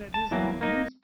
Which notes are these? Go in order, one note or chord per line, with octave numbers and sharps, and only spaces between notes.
A5
E2 E3 F#3 A#3
A#3 D#4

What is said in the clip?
that this news